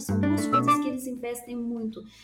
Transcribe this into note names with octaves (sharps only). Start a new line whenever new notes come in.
G2
D4
A3
B2 E6
D4 D6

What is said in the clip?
São duas coisas que eles investem muito.